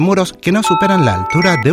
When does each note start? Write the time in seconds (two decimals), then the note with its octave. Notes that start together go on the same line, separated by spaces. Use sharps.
0.64 A5 E6
1.30 C#7
1.42 B6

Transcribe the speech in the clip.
muros que no superan la altura de